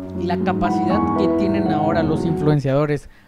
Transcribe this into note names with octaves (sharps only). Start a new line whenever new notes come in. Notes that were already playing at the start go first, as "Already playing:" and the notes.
Already playing: F#2
F#3
G#2
E3 F#5 B5
E2 G#5 C#6
E3 B4 E5
G#2
C#3 C#5 F#5
E2
F#3